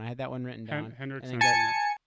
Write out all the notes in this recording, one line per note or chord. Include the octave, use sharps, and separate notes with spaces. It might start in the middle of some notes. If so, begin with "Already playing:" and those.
G#5 A5 C#7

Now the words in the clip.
I had that one written down. Hen- Henrik and then Gar- yeah.